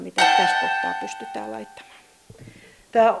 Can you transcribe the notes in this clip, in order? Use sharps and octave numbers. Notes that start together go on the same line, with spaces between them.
F#5 G5 A5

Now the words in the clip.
mitä tässä kohtaa pystytään laittamaan. Tämä